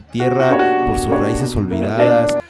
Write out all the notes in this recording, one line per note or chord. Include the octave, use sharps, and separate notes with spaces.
B2 F#4
F#4
A#3 D4 G4 C#5
F#4
B2
A#3 D4 G4 C#5
B2
A#3 E4
B2 D4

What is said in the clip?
tierra, por sus raíces olvidadas,